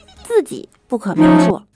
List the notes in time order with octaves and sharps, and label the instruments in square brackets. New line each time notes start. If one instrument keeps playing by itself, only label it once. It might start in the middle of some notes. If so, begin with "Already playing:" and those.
[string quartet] F3 A3 C#4 [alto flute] D#4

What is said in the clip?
自己。不可描述，